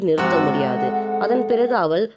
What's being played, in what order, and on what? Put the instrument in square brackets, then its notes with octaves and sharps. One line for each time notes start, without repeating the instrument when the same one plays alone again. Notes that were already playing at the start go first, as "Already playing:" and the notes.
[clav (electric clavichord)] C3 F#4 [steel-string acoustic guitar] G#3 A4 [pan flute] F#5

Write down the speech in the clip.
நிறுத்த முடியாது. அதன் பிறகு அவள்